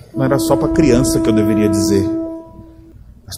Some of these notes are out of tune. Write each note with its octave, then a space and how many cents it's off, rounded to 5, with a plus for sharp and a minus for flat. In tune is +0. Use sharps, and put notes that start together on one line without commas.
E4 -15